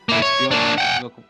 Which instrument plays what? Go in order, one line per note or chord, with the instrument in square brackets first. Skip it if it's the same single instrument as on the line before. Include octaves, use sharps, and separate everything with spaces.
[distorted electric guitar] A#3 E4
C#5
A#3 D4
F#5 G5